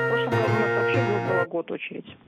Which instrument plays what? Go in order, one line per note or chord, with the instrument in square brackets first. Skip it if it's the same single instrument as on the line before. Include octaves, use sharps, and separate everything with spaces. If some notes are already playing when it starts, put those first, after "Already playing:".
Already playing: [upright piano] C3 [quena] A#4
[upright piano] A#2 [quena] A#4
[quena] C5
[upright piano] A#2 [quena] A4
[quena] A#4
[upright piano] A#2
[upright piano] C3 [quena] A#4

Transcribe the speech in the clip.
В прошлом году у нас вообще было год очередь.